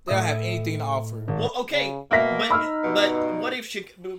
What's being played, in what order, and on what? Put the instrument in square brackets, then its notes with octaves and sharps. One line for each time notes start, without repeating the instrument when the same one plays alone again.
[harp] A2 D#5 E5 D#6
G#1
[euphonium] C#3
[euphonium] B2 [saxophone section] A#3 [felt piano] E5 A#6 B6
[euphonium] D#4 [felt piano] B5 E6 F6
[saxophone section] G2 B2